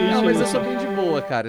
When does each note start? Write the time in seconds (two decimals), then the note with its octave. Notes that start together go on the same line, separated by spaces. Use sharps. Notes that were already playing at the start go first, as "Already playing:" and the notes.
Already playing: A3
0.35 G3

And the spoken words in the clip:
isso, Não, mas eu isso, sou isso. bem de boa, cara,